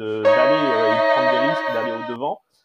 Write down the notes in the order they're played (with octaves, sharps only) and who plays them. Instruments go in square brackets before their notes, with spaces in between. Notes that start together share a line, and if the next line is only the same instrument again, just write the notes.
[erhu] D#4 [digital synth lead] C#5 [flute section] E5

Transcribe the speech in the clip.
d'aller et de prendre des risques, d'aller au devant.